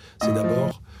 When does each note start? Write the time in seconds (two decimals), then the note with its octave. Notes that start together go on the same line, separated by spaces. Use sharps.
0.21 A2 D#5
0.44 F3